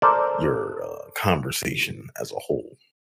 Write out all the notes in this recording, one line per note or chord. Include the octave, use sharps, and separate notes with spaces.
A4 A#4 C5 D5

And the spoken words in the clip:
your uh, conversation as a whole.